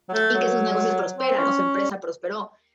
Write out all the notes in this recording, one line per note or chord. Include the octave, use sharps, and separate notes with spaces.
F#3
A3
F#3
C4
C#4